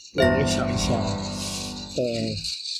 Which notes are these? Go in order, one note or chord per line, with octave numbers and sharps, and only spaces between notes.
G1 E2 G2 C5 E5 A#6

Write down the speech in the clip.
我想一想，呃，